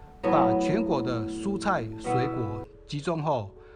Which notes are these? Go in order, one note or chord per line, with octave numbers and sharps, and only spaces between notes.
A2 F#3 B3
B2 B3 E4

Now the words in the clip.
把全国的蔬菜水果集中后，